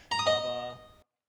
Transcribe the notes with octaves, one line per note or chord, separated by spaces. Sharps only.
A#5
D#6
D#5